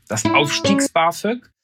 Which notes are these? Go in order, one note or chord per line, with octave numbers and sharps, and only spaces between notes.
E4
C#4